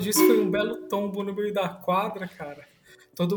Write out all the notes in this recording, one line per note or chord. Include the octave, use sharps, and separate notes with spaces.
D#4 F#4